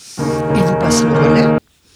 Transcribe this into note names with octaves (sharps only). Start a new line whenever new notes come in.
D#2 C#3 A#3 D#4
D#2 C#3 A#3 D#4
D#2 C#3 A#3 D#4
D#2 C#3 A#3 D#4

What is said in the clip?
Il vous passe le relais.